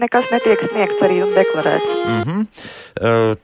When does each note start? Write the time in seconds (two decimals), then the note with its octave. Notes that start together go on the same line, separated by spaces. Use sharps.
0.13 C5
0.42 A#4
0.71 G#4
1.00 G#4
1.29 A#4
1.58 G#4
1.88 F4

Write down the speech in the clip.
nekas netiek sniegts arī un deklarēts. Mm -hmm.